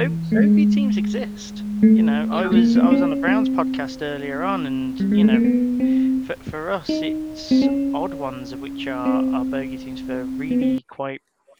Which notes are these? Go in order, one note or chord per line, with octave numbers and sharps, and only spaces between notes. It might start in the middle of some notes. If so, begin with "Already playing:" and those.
Already playing: E3
A3
G#3
A3
A3
A#3
B3
C4
C#4
C4
G3
G#3
A3
A#3
B3
C4
D#4
C4
C#4
C4
B3
C4